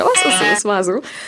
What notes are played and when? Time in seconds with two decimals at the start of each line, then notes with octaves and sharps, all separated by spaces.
0.16 F#4
0.30 F#3
0.41 G#3